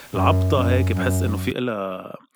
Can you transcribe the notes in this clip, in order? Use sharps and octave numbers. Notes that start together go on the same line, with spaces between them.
F#2
F#2
F#2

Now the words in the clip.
العبطة هيك بحس إنه في إلها